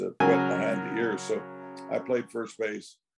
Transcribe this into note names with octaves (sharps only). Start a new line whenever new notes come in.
C#3 F#3 A#4 G#5